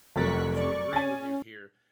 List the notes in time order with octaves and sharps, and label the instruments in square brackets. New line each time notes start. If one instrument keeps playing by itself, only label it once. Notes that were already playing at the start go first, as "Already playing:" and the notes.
[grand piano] F1 A6 [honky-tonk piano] F#2 F#3 A#4 [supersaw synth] C#6 F#6 B6
[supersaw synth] D5 C#6
[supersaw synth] C#4 [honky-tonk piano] G#4 G#5 [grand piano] A6